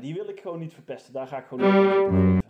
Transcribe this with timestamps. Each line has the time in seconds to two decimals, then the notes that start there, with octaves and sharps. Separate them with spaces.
1.62 G3
2.10 F#2